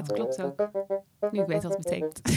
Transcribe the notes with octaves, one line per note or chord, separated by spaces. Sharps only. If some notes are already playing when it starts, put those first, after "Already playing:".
G#2
A#2
C3
C#3
G#3
G3
G3
G#3
G3
G#3
G3
F3
D#3